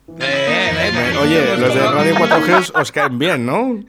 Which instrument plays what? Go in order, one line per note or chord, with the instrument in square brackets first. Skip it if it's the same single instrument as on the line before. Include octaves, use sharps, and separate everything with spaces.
[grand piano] E3
[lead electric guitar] F4
[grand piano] C#4
[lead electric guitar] E4
[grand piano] A#3 [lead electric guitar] D#4
[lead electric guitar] D#4
[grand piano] F2
[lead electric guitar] E4
[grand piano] F3 [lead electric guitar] F4
[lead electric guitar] D#4
[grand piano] F2 [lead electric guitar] C#4
[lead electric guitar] D4
[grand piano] A#3
A#3
A#2
F3
[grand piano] G3 [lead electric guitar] D#4
[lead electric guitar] D#4
[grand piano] A#3
[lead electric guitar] C#4
[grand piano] D#3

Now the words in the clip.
Eh, eh, venga, Me- y Oye, los de Radio 4G os, os caen bien, ¿no?